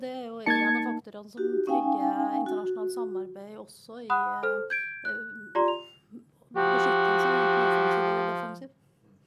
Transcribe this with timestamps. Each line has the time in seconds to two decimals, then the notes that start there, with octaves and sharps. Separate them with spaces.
0.46 A#3 D#4 A5 G#6 A6 C#7
1.37 D#4 F#4 G4
1.67 C#4 D#4 F5 G5 G#5
2.46 F#4
4.10 F#5 B5 D#6 F#6
4.43 A4 C5 F6
4.70 G6 G#6 D7
5.05 F#6
5.55 F4 G4 D5 A#5 C6
5.68 F7
6.57 F3 F#4 G4